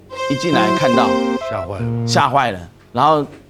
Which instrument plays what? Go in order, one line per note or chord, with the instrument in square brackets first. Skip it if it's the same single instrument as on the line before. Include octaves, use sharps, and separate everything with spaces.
[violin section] C5
[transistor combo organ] F#3 E4
A#3 C4 G4
E5
A#2